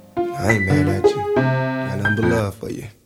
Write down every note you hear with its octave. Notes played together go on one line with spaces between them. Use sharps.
F4
B6
D3
F4
G#4
C3
G6
F2